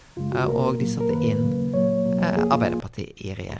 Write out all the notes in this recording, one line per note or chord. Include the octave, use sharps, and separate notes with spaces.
F#2 C#3 G#3 F4
F#4
C#2 B2 A#3 A#4
A#2 F#3 A#3
A#4
F#2 D#3 A#3 B4
D#2 C#3 F#3 A#3
A#2 F#3 A#3 C#5
C#2 B2 F#3 A#3
F2 F3 A#3 G#4
F4